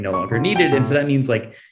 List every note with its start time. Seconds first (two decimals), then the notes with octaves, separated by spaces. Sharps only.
0.13 C#6
0.31 G#2
0.56 G5
0.72 A2